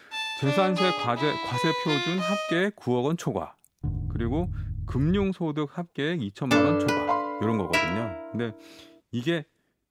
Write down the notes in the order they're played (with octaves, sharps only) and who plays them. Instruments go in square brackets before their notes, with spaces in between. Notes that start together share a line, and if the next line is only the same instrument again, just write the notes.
[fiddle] A5
D4
G#4
E4
B4
F4
D#5
[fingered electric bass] F1 D#2 G#2 D3
[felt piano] G2 [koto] D4 A4
[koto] B4
[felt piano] F5 B5 C6
[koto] E4 A#4 E5